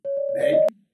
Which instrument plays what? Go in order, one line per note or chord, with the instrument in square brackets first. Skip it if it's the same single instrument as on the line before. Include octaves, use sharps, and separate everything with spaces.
[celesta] C#5
D5
C#5
D5
D#5